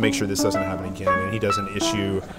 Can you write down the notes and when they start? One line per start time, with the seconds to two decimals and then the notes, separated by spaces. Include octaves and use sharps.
0.02 C#4
0.39 D4
0.54 E5
1.07 C#5
1.50 E6
1.81 E4